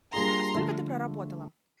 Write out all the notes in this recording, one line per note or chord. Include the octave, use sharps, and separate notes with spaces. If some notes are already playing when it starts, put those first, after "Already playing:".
G3 A#3 D4 F4 G#4 A#5 C6
D3 F3 A3